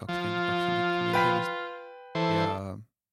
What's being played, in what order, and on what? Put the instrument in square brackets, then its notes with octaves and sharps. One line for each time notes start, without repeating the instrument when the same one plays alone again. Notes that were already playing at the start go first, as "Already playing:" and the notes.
[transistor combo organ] F3 [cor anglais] F4
[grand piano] B4 G5 B6
[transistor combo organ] E3 C5 [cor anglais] A4